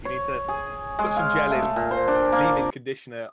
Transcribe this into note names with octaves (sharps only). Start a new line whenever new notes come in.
C#5
G#4
G#3
F5
A3
A#2
C5
D4
A#3